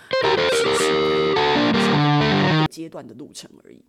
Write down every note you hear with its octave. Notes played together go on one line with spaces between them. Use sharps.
C5
G4 A#4
A4 C5
G4 A#4
G4 A#4
G4 A#4
F#4 A4
A#3 D4
G3 A#3
D3
A3
G3
F#3
D#3